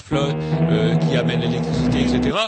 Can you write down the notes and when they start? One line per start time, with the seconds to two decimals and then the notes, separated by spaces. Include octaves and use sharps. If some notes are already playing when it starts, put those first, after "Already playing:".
0.12 D#2 D#3
0.52 E3
0.93 D#2
1.73 C2 B2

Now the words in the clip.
flotte, euh, qui amènent l'électricité, Oui. etc.